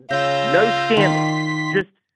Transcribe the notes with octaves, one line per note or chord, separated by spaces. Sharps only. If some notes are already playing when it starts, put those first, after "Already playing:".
C#3 F4 E6 G6 A#6
D#3 D5 C6 B6